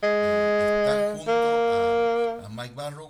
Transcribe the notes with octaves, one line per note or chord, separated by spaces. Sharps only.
G#3
A#3